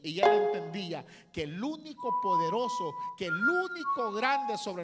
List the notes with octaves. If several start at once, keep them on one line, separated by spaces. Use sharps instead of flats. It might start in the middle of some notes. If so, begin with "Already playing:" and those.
G#4 F5
B5
F6
C#6
G#5